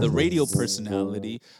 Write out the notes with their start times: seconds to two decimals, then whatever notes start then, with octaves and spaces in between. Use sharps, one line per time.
0.11 F2
0.50 G2
0.90 G2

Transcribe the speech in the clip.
the radio personality